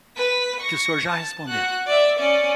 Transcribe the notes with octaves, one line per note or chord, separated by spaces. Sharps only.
B4 B6
C#6 A#6
A5
F#4 F#6
D5 E5
C#4 D5